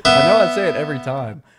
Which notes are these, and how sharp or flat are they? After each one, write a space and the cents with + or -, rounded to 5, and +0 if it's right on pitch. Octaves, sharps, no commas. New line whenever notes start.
B3 +0 E5 +10